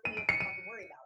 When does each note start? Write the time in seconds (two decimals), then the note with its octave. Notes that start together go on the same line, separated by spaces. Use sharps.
0.05 D#7
0.17 D7
0.29 C#7
0.40 D#7